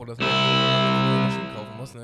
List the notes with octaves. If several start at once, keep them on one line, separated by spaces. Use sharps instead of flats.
C2 E4